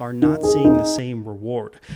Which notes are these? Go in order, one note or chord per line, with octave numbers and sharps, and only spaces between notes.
D#3
G#4
D#4